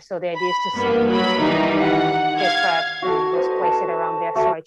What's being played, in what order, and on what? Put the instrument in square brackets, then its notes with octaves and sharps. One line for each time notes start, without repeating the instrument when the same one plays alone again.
[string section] B5
G2 A#3 B3
F#3 B5
D#3 E3 G3 D#4
F#5
F5 G#6
[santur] F#4 A4
B4 C5 D#5
A5
A3 F#4 A5